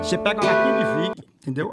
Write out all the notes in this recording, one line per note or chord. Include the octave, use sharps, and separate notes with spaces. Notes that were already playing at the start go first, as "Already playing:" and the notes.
Already playing: A3 D4 A4
A3 G4 B4